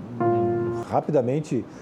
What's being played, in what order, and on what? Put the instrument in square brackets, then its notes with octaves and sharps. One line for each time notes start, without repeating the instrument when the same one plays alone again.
[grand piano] A#2 F4